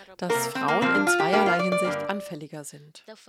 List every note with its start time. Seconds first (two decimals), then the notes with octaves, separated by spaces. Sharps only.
0.29 C3 A#3 A#4
0.55 C4
0.68 A#3
0.81 A#2 F3 A#3 C4
0.95 D4
1.07 F4
1.20 G4
1.32 G2 G3 A#3 G4
1.46 F4
1.59 D5
1.72 D5
1.84 G2 D3 A#3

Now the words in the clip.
dass Frauen in zweierlei Hinsicht anfälliger sind.